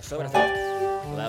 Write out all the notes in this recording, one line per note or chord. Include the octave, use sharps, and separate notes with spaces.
C#3
G4 D5 G#5
G4
D3